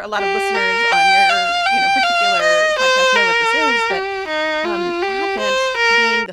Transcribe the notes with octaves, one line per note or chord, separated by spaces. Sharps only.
G4
A#4
G5
F5
G5
F5
D#5
C5
A#4
G4
D#4
F4
G4
C5
A#4